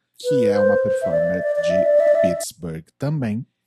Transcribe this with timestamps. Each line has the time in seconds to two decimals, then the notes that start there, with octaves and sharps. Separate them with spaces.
0.24 B4
0.54 C5
1.02 E5
1.11 D5
1.42 D5
1.56 D5
1.70 E5
1.86 D5
2.00 E5
2.08 D5
2.15 E5